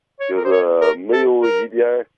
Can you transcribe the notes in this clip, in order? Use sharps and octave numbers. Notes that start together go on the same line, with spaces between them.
C#5
A#4
C5
C#5
A#4
A4
A#4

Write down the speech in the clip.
就是没有一点